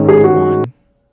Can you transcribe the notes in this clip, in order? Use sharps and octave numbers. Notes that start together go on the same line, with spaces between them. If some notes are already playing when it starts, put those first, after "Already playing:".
Already playing: D#3 G#3 C#4
G#4
F#4